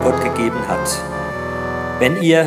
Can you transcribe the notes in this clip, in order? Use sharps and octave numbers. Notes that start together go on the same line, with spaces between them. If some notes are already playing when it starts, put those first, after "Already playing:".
Already playing: F2 C3 E3
G#4
A4
D2 C#3 F3 B4
C5
D5
D5
E2 B2 F#3